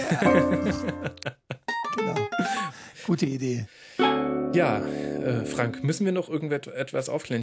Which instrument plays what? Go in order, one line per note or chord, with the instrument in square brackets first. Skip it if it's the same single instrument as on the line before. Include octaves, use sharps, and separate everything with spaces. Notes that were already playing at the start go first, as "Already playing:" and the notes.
[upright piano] F2 D4 C5 C#7
[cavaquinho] A#5
D5
A4
G#4
F5
G5
C#6
[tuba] D2 [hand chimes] C4 C#5 [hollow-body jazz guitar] F#4 A4 G#5